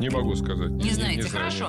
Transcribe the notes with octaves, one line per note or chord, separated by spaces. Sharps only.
C2 F2 G3 C#4